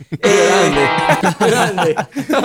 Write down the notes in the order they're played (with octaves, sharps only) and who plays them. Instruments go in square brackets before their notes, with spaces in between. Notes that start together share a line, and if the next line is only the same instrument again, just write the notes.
[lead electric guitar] G#3 A#3
[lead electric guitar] D#3 [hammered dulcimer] E3 G4 D#5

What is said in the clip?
eh, grande, grande.